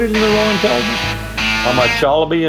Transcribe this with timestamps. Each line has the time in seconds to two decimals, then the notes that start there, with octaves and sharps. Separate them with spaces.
0.15 G#2 E3
1.38 A2
1.81 A#3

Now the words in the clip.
it in the raw intelligence? Ahmad Chalabi